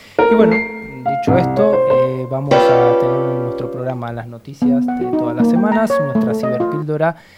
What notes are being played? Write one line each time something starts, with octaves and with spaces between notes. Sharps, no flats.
A#4
A3
C7
F5
C2
C#5
C5
C5
C#4 F4 G4 A4 B4 D5
B3
F#5
F#4
D#4
A#3
G5
A#5
C#5
A3
A4
D#5
F4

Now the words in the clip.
Y bueno, dicho esto, eh, vamos a tener en nuestro programa las noticias de todas las semanas, nuestra ciberpíldora,